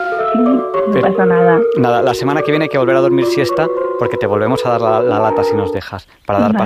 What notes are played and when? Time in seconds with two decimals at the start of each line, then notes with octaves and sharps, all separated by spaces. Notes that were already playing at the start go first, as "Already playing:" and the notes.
Already playing: F#4 F5 F6
0.12 A4
0.19 E5 E6
0.32 A4
0.46 D5 D6
0.53 F#4
0.74 G4 C#5 C#6
0.94 G4
1.15 A#4
1.36 A#4
1.56 A4
1.77 F#4
1.98 F#4
2.19 F#4
2.39 A4 D5 D6
2.59 D5
2.81 F4
3.01 F4
3.22 F#4 D5 D6
3.43 B4
3.49 C#5 C#6
3.63 F#4
3.77 C5 C6
3.84 F#4
4.04 F#4 B4 B5
4.25 A4
4.46 A4 B4 B5
4.67 F#4
4.87 F#4 B4 B5
5.08 D4
5.20 A5
5.29 D4 A#4 A#5
5.49 A4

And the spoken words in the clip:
Sí, no Pero- pasa nada. Nada, la semana que viene hay que volver a dormir siesta porque te volvemos a dar la, la lata si nos dejas, para dar Vale.